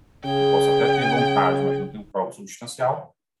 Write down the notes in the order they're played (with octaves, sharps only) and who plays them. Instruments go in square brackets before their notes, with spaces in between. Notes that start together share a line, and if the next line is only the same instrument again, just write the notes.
[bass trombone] C#3 [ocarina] G#4 [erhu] G5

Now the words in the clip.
eu posso até ter vontade, mas não tenho prova substancial,